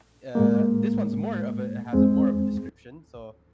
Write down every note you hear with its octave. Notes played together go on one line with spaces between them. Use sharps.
A2 G#3 A#3
E2 G#3 C4